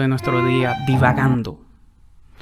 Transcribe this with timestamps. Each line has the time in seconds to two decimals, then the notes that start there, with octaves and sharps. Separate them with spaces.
0.20 F4
0.63 G5
0.95 D2 C#3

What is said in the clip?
de nuestro día divagando.